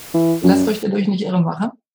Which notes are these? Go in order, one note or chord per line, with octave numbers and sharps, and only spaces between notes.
E3
F#2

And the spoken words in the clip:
lasst euch dadurch nicht irre machen,